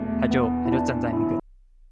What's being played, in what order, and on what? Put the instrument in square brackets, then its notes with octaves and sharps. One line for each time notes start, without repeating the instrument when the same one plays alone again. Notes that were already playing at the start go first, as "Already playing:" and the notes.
Already playing: [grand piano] E2 B2 B3 D4 F#4 [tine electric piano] A3
[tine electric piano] B3
E4
D4
[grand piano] E1 D3 F#3 [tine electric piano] E4